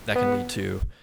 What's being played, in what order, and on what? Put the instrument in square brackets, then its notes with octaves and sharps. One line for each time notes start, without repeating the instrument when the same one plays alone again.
[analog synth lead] B3